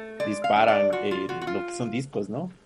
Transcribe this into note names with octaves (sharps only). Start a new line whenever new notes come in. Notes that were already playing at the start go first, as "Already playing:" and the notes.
Already playing: A3
G#3 D5
F5
D4
D5
F4 F#4
F4
F4 F#4
F#4
F4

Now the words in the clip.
disparan eh, lo que son discos, ¿no?